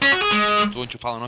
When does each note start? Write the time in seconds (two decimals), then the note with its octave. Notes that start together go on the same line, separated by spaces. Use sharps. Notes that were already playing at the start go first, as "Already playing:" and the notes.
0.02 C#4
0.12 F#4
0.22 G#4
0.32 G#3